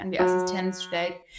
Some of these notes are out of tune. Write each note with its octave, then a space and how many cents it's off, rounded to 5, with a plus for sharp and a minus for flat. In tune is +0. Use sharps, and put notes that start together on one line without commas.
F#3 -25